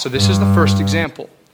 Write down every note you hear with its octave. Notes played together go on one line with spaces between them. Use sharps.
G2